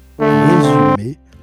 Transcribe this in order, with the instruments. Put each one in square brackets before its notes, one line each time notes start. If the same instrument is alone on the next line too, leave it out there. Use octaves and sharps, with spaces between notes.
[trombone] D3 [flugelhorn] A3
[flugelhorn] C4